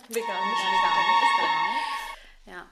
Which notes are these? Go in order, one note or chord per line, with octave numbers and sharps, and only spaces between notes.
A5 A#5 C#6